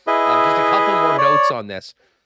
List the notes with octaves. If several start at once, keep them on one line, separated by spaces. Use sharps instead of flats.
E4 G#4 B4 D#5 E5
C#5 D5